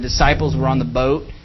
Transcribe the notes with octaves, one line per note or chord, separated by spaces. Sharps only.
F#2 D#3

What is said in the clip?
disciples were on the boat,